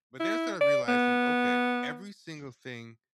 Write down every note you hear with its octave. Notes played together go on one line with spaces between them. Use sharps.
E4
D5
B3